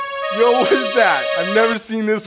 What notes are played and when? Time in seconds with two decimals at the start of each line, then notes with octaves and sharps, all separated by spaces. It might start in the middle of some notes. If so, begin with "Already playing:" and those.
Already playing: C#5
0.22 D#5